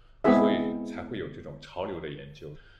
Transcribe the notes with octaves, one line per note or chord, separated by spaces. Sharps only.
G#3 B3 C4 E4 G#4 E5